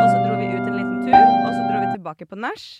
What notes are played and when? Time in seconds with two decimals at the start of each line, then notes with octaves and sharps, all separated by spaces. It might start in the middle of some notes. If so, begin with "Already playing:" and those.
Already playing: B2 G3 F5
1.13 G5